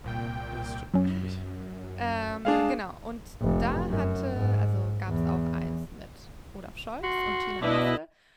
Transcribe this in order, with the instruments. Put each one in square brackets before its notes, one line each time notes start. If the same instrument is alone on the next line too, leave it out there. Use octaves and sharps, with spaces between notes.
[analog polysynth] C2 A#2 G5
[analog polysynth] F#2 [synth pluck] F#3 C#4
[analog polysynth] G#3 A5 [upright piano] D4 G#4 F5
[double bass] F1
F#2
G#2
E2
[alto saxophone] F#4 [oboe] C6
[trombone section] B2 [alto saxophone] D4 [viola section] E4 B4 D#5 [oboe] E5